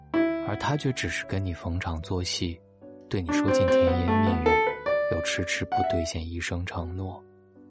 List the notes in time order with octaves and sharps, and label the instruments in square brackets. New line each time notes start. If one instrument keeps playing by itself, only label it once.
[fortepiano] E4
D4
C4
C4
B3
A3
B3
A4
B4
D5
F#5
E5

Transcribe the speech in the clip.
而他却只是跟你逢场作戏，对你说尽甜言蜜语，又迟迟不兑现一声承诺。”